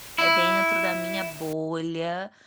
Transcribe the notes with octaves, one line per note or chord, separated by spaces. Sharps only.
E4